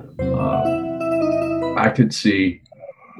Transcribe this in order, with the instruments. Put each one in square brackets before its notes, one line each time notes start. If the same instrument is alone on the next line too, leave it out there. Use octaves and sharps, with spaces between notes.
[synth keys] E2 C3 F#3 C4 C5
E5
F#5
E4 E5
E4 E5
E4 E5
D#4 D#5
D#4 D#5
E4 E5
B4 B5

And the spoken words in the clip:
Um, I could see